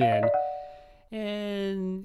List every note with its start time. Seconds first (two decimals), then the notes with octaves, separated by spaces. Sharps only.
0.01 F5
0.12 D#5
0.23 D5
0.34 F#5